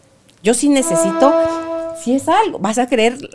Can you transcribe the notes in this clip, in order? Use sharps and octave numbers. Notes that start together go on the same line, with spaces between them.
E4 E5